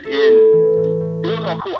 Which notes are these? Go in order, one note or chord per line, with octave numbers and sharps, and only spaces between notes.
A3 A4
A3 E4
E3
A2
A2
A3